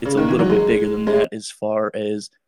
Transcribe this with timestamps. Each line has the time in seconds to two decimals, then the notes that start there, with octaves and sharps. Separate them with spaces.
0.05 C#3
0.17 D#3
0.28 E3
0.39 F#3
0.50 G#3
1.07 G#3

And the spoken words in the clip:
it's a little bit bigger than that as far as